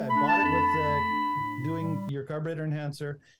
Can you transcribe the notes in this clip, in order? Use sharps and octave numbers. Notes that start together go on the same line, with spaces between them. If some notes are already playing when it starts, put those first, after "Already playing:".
Already playing: A3
B5
D4
A5
F2
B5
F2
A3
D4
A2
A2
G3